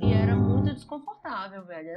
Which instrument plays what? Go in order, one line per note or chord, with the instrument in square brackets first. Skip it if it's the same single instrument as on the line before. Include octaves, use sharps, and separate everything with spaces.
[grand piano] D1 [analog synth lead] G2